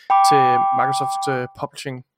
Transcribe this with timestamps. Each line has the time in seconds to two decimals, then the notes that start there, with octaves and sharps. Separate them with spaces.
0.10 G5 B5 D6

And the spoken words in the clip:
til Microsoft uh, Publishing.